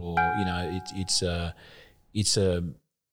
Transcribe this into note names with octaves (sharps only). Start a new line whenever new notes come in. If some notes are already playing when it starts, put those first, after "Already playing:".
F#5 G#5 F6 G6 D7